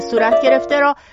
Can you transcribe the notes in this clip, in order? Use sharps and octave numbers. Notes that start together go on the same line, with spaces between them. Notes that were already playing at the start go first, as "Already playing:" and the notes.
Already playing: C#4 F4 A#4
C#5 D#5
D5 E5
F4 A#4 D5 E5
E5